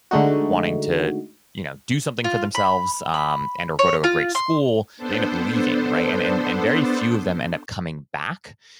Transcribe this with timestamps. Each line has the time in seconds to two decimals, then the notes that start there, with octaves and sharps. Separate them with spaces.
0.11 D3 G#3 A3 D#4 F#4
2.24 F4
2.55 B5
3.14 B5
3.79 C#5
4.04 F4
4.35 C6
4.97 B3 D4 A4 C5